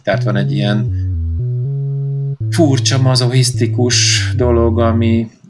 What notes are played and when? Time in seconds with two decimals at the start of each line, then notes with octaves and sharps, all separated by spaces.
0.13 B2
0.38 C#3
0.63 B2
0.88 F#2
1.14 E2
1.39 B2
1.65 C#3
2.40 A2
3.16 B2
3.54 A2
3.93 A2
4.18 G2
4.43 E2
4.69 F#2
4.94 G2